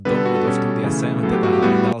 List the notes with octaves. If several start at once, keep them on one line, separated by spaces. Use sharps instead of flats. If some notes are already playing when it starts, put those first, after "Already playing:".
D3 G3 B3 B4
A4
F#4
A4
B2 G3 C#4
C#3 E3 A3 C#4
A2 F#3 B3 A4
G4
F#4
G4
A2 G3 B3 F#4